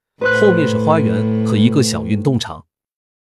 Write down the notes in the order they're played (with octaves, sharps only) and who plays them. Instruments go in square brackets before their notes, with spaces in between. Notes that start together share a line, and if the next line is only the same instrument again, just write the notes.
[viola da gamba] A2 [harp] B4 C5 F#6